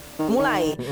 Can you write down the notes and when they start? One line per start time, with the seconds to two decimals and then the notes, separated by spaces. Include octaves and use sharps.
0.19 D#3
0.29 C#3
0.39 D#3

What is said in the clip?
mulai.